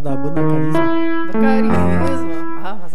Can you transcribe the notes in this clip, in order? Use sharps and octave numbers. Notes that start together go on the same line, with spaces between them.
C#4
D#3
E4
A3
F2
E4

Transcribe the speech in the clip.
da banda Carisma. Do Carisma. Ah, mas